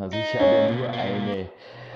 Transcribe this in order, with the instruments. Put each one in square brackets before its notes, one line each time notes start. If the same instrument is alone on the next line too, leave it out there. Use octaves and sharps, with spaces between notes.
[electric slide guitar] D#4
[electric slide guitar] A#3 [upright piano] C#4
[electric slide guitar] B2
A#3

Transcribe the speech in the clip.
Also ich habe ja nur eine